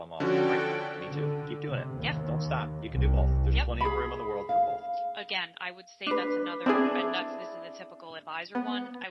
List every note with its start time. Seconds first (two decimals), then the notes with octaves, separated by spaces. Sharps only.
0.20 D3 F3 C#4 F#4 A4 D5 G5
1.11 D3
1.68 C3
1.97 D#2
2.92 C2
3.81 G#4 B5
4.49 F5
6.06 D4 B4
6.66 C4 D4 E4 G#4 D5
8.55 B3